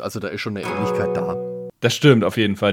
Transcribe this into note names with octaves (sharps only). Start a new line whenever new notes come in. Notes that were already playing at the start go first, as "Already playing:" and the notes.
B2 F#3 B3 G#4 C#5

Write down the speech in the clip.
Also da ist schon eine Ähnlichkeit da. Das stimmt auf jeden Fall.